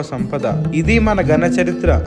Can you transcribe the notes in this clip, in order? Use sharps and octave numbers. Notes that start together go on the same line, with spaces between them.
G#3
D#3
E3
D2
F1
C3
B3
D#2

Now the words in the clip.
సంపద. ఇది మన ఘన చరిత్ర